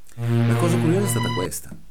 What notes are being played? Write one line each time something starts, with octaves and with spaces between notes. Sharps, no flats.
A#2
B5